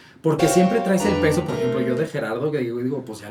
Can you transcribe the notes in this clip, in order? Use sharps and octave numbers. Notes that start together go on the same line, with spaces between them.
F#4 G4 C5 C#5 F5 G5
F2 A3 D4 B4 G5 A#5
A3 A#4 C5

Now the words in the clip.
porque siempre traes el peso, por ejemplo, yo de Gerardo, que digo, digo, pues ya